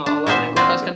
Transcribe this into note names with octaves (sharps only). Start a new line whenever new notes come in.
D4
A#2 A#3 B3 C5 E5
A#3 C4 F4 F#4 D5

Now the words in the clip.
paha olo. Niin koska heti.